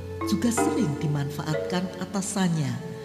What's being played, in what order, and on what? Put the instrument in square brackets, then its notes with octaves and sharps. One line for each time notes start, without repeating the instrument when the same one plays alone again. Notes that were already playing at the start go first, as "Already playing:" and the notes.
[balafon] E4
D4 D#4 G4 A#4 F5 G5
A#4 C#5 E5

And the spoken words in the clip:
juga sering dimanfaatkan atasannya